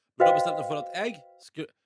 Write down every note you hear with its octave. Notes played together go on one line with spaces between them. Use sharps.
F#4 B4 C5 D#5 F5 G5